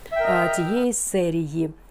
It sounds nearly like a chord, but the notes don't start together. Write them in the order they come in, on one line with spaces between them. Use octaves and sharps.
E5 G5 A#4 D#5 A#5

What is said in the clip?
е, тієї серії.